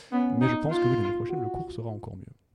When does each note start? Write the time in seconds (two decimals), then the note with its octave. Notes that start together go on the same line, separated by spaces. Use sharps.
0.12 B3 C#4
0.41 D#4
0.70 F4
1.29 F#4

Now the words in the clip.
Mais je pense que oui, l'année prochaine, le cours sera encore mieux.